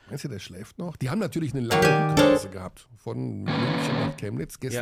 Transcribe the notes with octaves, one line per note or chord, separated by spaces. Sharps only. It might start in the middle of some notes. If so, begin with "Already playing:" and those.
D#3 F#3 A#3
D#3 G4 D5 G#5
G#3 D4 A4 C5 C#5
D#3 A#3 C#4 B4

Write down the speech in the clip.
Meinst du, der schläft noch? Die haben natürlich eine lange Rückreise gehabt von München nach Chemnitz gestern.